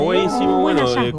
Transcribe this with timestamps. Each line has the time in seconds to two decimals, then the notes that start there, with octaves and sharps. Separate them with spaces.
0.14 A4
0.22 G#3
0.29 B3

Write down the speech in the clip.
buenísimo, buen bueno, eh, hallazgo.